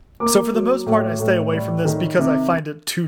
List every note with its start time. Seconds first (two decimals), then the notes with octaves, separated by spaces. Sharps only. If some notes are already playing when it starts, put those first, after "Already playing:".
0.20 A#3 D6
0.54 F#3
0.86 A2
1.19 A2
1.53 G3
1.85 D#3
2.19 C3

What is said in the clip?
so for the most part I stay away from this because I find it too